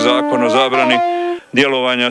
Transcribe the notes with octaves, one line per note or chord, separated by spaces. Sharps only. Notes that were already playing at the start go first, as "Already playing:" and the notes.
Already playing: D4
D#4
G4
F4
D#4
F4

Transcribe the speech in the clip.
zakon o zabrani djelovanja